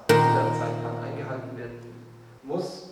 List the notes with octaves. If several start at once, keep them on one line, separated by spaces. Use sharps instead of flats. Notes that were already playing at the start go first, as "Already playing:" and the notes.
A#2 D#3 A#4 C5 F#5 G5